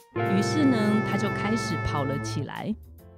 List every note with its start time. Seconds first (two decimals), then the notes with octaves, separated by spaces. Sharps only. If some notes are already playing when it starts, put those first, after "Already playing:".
0.16 A2 C3 G3 F4 A4 A#4 F5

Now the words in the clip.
于是呢，他就开始跑了起来。